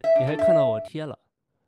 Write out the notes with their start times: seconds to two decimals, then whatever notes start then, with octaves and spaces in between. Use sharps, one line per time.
0.04 E5
0.16 D4
0.27 A4
0.39 E5